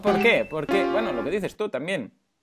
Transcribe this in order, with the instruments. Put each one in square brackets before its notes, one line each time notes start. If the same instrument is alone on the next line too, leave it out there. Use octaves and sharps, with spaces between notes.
[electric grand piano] G#3 G4 F#5
E7
C#4 F4 G4